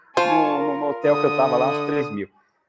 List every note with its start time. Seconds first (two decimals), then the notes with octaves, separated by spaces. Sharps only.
0.17 F4 C5 G#5 A5 C#6
0.55 A#4
1.07 D3 D#6